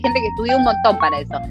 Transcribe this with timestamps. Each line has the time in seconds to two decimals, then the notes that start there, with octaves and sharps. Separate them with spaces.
0.04 A#5
0.49 G5
1.00 C#6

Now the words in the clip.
gente que estudió un montón para eso.